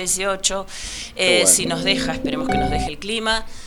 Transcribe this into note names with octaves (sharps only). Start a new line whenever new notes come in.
E3 A#3 C4
C4
A1 C3 G3 F#5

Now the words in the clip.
18. Eh, Si nos deja, esperemos que nos deje el clima.